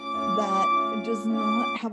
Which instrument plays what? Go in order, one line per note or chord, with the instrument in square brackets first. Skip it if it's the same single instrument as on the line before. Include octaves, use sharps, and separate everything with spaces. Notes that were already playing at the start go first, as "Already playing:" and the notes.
Already playing: [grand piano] A3 C#4 F4 [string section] D6
[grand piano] A3 C#4 F4
A3 C#4 F4
[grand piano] A3 C#4 F4 [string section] D6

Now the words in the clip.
that does not have